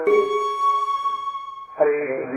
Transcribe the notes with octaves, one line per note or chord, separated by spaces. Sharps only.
G#4 C#6